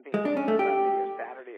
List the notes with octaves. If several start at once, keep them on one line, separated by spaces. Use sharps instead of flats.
G#3
D4
C#4
A3
G4